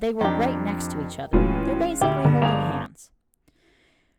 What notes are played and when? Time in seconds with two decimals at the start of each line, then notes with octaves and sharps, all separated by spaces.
0.21 F2 D#3 D4 G4
1.33 E1 A2 E3 F#3 G#3 C#4 F4
2.01 D2 E4 G4
2.25 G2 D3
2.42 G1 A#3 D4 G#4 F7